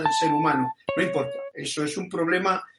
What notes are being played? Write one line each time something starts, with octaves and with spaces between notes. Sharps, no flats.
A5
C#5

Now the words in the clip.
del ser humano. No importa, eso es un problema